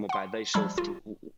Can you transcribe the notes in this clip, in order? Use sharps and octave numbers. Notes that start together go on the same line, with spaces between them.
F#5 C6
F3 G3 A5 B5 E6 G#6
F4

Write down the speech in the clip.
meu pai deixa o,